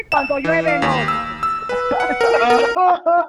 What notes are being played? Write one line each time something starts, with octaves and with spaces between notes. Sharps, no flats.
E7
E3
F5
D#2
E6
E6
B4
F#5
A#4
A#4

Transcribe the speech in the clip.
cuando llueve no, dice.